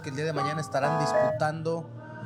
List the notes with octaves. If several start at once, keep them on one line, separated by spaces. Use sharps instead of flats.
G#4 G5 D6
A3 B3 G#5
D#5 F5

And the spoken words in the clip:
que el día de mañana estarán disputando